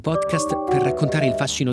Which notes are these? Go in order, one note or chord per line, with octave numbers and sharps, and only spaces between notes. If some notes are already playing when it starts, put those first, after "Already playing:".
G4 D5 D6
C#5 C#6
D#4
G4 G5
C#5
F#4 F#5
B4 E5
D#5
G4
E5